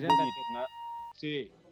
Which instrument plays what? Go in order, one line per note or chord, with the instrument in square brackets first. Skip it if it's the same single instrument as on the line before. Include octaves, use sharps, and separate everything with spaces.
[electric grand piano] A#5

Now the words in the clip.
Gil, bonito, una- sí.